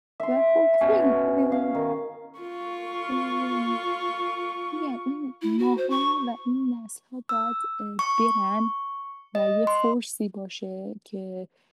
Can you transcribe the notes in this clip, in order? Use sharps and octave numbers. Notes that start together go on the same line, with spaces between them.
E5 C6
B2 C#4
F5
D#3
F4 C#6
E4
F#4
C5
C#6
E6
C#6
D#5
C6